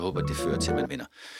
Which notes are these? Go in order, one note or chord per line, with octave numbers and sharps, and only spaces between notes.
D2 D3 F#3 B4 E6
C#6
F4 C#5
E2 G3 A3 B3 E4
F4 G4 A4 A#4 D5 F#5